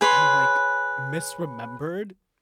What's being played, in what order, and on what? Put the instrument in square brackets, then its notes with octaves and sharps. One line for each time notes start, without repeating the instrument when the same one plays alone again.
[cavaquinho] G#4 B4 C#5 C6